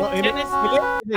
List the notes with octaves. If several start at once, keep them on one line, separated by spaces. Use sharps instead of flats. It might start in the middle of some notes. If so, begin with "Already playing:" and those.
Already playing: C#4
F#4
C#4
B4